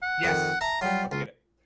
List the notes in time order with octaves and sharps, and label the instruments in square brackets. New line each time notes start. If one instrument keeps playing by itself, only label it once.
[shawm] F#5
[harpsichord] F2 D#3
[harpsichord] E5 A5 [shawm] A#5
[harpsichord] F#3 G3 [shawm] F4
[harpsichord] C#2 [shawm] F4